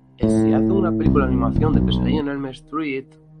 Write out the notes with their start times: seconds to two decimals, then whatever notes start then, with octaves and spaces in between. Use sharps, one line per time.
0.23 A2
1.06 C2
1.56 D#1
1.74 B1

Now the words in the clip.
es si hace una película de animación de Pesadilla en Elm Street,